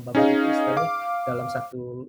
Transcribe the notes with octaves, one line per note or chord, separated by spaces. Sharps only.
C#4 D#4 G#4 D#5 F5
F5 D6